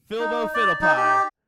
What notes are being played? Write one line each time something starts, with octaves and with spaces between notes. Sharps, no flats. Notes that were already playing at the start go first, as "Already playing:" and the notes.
D#4
D5
D#4
G4